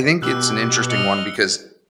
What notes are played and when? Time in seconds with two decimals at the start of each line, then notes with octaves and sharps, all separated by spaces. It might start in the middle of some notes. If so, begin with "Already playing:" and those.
0.22 B2 G4 E6 F#6
0.89 D#5 F6 C#7 F#7 G7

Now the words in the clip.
think it's an interesting one because